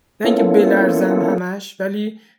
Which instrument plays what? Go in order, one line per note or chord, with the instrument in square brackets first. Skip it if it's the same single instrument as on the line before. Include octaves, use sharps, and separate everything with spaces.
[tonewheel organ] A#3 B3 C#4 E4 F4 A4